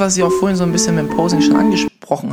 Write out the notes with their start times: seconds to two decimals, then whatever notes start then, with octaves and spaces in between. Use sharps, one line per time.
0.21 F#4
0.66 A3
1.10 A3 E4
1.31 D4
1.54 E4